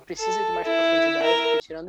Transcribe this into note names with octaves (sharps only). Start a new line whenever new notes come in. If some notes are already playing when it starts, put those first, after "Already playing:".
A4
E4
A#4